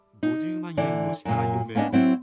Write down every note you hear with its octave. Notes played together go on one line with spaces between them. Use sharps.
D#4
D3 E3 D5
F#2 A#2
A#3 B3 C#4 D4 D#5
F#3 C4 E4 F#5